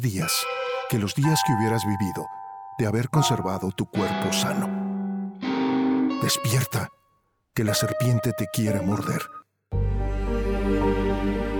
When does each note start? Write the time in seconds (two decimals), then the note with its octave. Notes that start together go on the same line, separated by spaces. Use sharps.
0.22 B4 C5 G5 E6 D7 D#7
1.23 G5 A5 B5 G6
3.16 F4 F5 F#5 A#5 D#6
3.95 G3 F#4 B4 E5 G#5
5.43 C4 D#4 G4 A4 A#4
6.10 C#5
7.68 D#5
8.67 D4
8.92 D#6